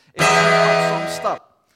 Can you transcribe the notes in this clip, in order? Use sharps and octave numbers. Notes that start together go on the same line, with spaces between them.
E2 D#5 E5